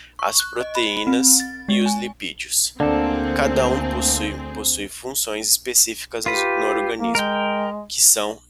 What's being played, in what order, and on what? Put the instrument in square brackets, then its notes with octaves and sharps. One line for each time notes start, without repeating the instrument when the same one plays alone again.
[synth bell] C#6
F#6
D#5
B5
C4
A6
G#3
G#5
[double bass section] D2 [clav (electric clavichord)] D3 D4 [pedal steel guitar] A#3 A4 [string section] C4 G#4
[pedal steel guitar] F4 B4 [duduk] G4
[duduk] A#3
[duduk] G#3 [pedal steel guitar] A#4 G5